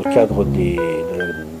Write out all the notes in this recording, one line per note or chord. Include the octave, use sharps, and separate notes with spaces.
C#4
C#2
C#2
B4
G6